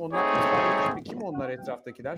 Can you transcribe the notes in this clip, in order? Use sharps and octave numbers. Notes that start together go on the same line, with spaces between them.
A3 C4 D#4 G#4 C#5